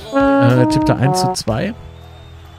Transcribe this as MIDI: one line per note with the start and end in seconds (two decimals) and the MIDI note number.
0.14 0.48 61
0.55 0.92 63
1.03 1.31 54